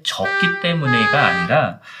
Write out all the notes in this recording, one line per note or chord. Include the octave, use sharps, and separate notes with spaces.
G4
G#4
G4